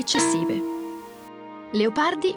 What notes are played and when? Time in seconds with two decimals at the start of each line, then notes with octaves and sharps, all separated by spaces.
0.15 E4 A#4 A#5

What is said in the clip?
eccessive. Leopardi,